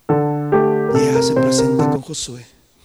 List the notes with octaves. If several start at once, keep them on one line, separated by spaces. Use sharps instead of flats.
D3 A4
A3 G4
A#4
C3 A4
A#4
C3 C5
A#4
D3 A4